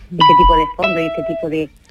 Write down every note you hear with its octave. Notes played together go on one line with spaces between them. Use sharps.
B5
E5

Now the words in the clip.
este tipo de fondos y este tipo de,